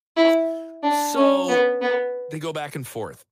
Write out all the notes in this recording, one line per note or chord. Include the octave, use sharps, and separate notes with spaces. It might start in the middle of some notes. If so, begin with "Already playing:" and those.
E4
D4
C#4
B3
B3